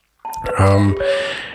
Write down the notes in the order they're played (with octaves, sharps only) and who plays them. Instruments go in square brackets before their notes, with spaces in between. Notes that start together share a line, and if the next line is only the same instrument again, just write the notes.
[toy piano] A5
B4
B5
E5
G4
C#5
D6